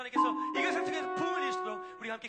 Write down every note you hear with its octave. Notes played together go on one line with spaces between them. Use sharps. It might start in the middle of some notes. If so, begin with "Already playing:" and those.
D#4 B5 C6
F#4 G4 C#5 F5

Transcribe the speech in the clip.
하나님께서 이것을 통해서 부흥을 이루시도록 우리가 함께